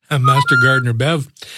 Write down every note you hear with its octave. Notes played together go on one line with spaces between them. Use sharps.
D#6
B5
F6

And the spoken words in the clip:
Master Gardener Bev